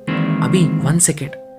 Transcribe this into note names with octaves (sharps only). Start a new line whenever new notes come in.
D#3 E3 G#3 A#3 C4